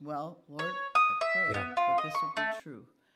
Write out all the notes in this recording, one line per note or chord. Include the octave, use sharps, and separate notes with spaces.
C#5
D#6
E5
B3
F4
D#5
C#6
A3